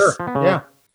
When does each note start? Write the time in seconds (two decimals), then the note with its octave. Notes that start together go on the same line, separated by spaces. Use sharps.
0.20 F3
0.27 B3
0.35 C#3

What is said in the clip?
Sure. Yeah.